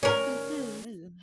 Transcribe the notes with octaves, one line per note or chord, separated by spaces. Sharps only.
C#4 A#4